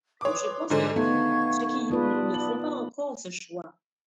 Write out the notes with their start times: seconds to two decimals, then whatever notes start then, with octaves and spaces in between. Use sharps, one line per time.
0.21 B4 C#5 C6 D6 D#6
0.70 G#2 D3 C5 D#5 G#5 C6
0.96 A3 B3 D#4 F5 C#6 G#6
1.90 B3 F4 B4 D5 A5 D#6
2.34 F#7